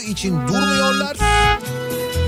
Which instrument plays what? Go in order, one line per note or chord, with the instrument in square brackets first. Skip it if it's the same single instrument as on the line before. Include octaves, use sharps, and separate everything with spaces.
[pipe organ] B3
[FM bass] G3 [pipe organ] D#6 F6 G#6
[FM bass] A1 [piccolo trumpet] G#4 [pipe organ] F#5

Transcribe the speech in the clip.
için durmuyorlar.